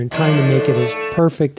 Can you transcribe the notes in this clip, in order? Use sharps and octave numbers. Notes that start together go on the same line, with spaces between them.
D#2 F3 D4 D#5
A4
A3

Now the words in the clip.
and trying to make it as perfect